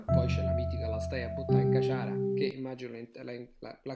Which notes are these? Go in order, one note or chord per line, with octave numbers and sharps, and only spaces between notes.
E2 C3 F3 E5
C3 G3 G4